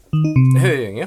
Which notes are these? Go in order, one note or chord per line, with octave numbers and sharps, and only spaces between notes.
D#3
D#4
C3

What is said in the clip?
해외여행이요?